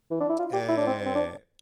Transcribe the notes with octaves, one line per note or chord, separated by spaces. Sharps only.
E3
D4
E4
F4
G4
E4
D4
C4
C4
D4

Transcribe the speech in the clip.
uh,